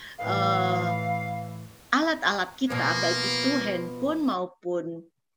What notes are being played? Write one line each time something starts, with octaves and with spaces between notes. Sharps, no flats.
A2 E3 F5
B2 F3 A#3